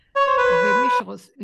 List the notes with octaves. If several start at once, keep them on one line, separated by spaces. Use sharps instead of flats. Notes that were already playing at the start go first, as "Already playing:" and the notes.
C#5
C5
B4